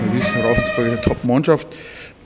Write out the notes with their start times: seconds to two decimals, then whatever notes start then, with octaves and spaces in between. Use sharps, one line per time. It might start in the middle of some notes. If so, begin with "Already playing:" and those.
Already playing: G#2 F#3
0.21 D#5